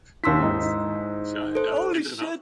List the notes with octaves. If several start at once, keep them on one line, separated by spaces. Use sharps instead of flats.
D#2 E4 C6 E6 B6
G#2 D#4
A4 C5